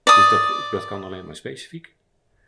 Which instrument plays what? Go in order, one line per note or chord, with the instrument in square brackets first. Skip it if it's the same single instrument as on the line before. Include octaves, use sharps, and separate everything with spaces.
[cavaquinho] D5 D#6